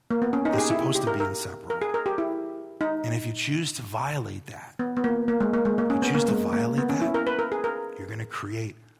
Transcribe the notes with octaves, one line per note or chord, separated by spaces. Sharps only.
A#3
B3
C#4
D#4
G4
G#4
E4
G4
A#4
A#4
A#4
G#4
A#4
G4
E4
D#4
B3
B3
A#3
A#3
G#3
A#3
G#3
A#3
C#4
B3
A#3
G#3
A#3
B3
C#4
E4
A#4
B4
A#4
G#4
A#4